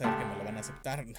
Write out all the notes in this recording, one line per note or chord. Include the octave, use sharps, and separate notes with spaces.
C#2 A3 G4 A5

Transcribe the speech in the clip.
a ver que me lo van a aceptar.